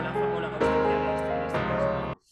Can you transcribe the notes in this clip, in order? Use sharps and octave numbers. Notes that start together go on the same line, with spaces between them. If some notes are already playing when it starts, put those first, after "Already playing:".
Already playing: C2 C3 F3
G#4
D#2 D#3 G#3 C4 D#4 A#4
A#4
G#4
D#5
F5
C#2 C3 F3 G#3 D#4 D#5
C5
C#5